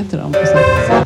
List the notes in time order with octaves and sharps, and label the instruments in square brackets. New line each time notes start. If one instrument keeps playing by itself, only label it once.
[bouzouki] D3 F#3 G3
[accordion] C5
[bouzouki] A#2 D#3 A3
[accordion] E3 F#3 A#3